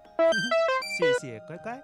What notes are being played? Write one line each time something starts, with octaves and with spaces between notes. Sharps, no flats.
E4
G6
E5
C5
D7
B4